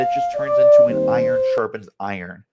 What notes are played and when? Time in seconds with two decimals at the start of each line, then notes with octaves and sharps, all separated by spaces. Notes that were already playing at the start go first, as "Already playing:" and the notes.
Already playing: F5
0.36 D5
0.88 D#2 D#3 G3 C4 D#4 C5